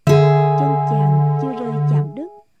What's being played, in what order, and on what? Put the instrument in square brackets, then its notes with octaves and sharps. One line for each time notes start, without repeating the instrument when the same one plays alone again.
[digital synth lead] D3 [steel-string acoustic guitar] G#4 E5